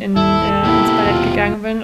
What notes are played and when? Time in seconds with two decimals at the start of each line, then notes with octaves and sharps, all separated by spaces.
0.16 D#2 G#2 E4 A4
0.63 B2 A#3 E4 G4
1.05 E2 C3 G3 F4